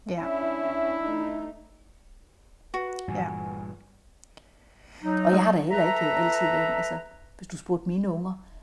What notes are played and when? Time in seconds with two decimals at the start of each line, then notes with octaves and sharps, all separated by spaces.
0.18 C#4 D4 E4
1.04 A3 D#4
2.74 F#4 B4
3.08 G2 A#2 E3 G#5
5.03 F#3 D#4
5.70 A4 B4 E5 A#5